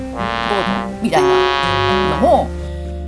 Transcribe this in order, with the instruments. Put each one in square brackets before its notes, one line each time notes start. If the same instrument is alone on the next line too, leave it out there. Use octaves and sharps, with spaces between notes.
[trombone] A#2
[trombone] C#3 [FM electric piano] F#4